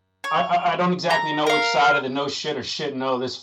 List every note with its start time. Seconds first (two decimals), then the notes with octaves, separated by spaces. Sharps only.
0.24 C#5
1.10 A#5
1.47 A#4 F5